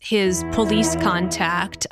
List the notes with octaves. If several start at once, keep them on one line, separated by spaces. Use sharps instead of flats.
E2 E4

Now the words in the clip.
his police contact.